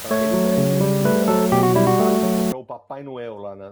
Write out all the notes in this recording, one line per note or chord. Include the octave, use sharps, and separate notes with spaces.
A3 C#5
F#3
C#3
G3
A3 B4
F#3 A4
B2 G4
F#4
G3 E4
F#4
A3
F#3